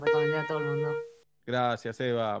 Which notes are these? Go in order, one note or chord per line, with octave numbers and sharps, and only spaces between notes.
A#4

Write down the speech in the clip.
recomendé a todo el mundo. Gracias, Eva.